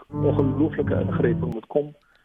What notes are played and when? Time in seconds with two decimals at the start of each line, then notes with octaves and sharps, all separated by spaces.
0.11 G#1 G#2 D3
0.76 G#1 F#2 C#3
1.09 E3